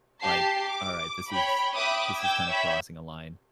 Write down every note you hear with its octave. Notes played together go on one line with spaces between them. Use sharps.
G4 A5 C7
D6
C#5 G5 B5
E5 G5 B5 D6 D#6 F#6
G5 D6 E6 G#6
C#5 E5 G5 B5